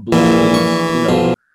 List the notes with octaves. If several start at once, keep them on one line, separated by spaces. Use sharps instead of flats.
A#1 A#2 E3
C#6
B1 F3